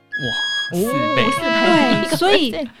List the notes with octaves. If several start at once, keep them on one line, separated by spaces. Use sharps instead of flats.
G#6
C#5
E4